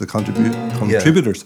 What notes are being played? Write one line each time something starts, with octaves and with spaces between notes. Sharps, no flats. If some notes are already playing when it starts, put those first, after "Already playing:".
B2
A#3
B2
B2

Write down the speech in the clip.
the contribute contributors.